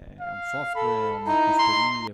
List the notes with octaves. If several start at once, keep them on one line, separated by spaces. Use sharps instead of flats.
F5
A4 B5
D#4 E4 A#5
C6